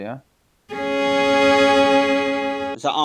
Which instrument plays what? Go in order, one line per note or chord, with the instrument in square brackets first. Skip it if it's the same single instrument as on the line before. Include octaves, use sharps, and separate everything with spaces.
[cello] C#4 G#4